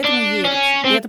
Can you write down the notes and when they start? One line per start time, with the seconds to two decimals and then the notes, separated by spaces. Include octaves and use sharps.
0.05 D4
0.45 C#4
0.84 C4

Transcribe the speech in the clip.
этому верите. И это